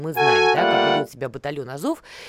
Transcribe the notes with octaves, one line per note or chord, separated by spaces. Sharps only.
F#4 A4 G#5
G3 A3 A#3 F4 F#5